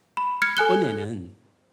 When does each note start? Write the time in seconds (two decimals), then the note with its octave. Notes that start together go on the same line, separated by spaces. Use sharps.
0.17 B5
0.42 F6 G#6 C#7
0.57 A4 G#5 F#6 G7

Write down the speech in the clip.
은혜는